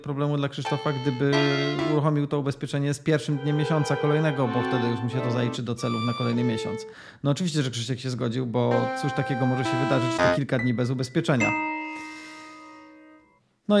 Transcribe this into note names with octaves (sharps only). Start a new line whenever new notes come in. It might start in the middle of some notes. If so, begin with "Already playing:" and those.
A4 G5 A5
D4 E4 F4 E5
E4 G4 E5
G#4 A#4 B4 G5
C4 F#4 A4 G5 A5
A3 C4 D#4 A4 D5 E5
D6
A4
C4 G5
E4
F2 D#5
B6
D#4 B4 C#5 A#5 C7 E7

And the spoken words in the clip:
problemu dla Krzysztofa, gdyby uruchomił to ubezpieczenie z pierwszym dniem miesiąca kolejnego, bo wtedy już mu się to zaliczy do celów na kolejny miesiąc. No oczywiście, że Krzysiek się zgodził, bo cóż takiego może się wydarzyć w te kilka dni bez ubezpieczenia. No